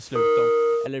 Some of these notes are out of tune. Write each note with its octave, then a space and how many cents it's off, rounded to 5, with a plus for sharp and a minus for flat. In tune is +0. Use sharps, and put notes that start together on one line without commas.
A#4 +0 D#6 +0